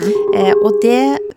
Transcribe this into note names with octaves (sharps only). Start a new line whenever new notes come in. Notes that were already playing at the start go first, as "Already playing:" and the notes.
G#4
G4
G4
G#4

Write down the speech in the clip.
Eh, og det